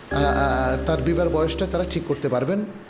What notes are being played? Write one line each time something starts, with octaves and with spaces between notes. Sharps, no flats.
C#2 C#4 G4 D5 G#6